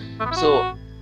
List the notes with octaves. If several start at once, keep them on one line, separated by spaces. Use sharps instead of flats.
A3
B3
E4
F#4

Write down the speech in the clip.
So